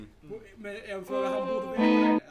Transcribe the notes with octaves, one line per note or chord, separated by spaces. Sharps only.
C4
C4
A3 B3 D#4